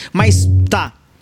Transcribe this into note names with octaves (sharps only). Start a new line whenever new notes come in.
F#2